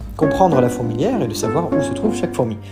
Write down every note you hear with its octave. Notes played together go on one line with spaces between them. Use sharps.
G#3 C#4 D4 F4 C#5
G#3 B3 D4 F4 B4
G#3 D4 F4
G#3 D4 F4
B3 F4 A4
B3 C#4 F4 C#5
B3 F4